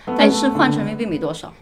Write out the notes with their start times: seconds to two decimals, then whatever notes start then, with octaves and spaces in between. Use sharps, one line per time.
0.07 A3 B3
0.32 A3
0.55 D3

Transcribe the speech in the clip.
但是换成人民币没多少。